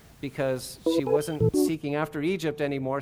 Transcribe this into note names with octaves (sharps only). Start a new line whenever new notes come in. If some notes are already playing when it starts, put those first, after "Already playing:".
E4 B4
A4 B4 G#5
G6
A#2 E3 A4
D4 F#4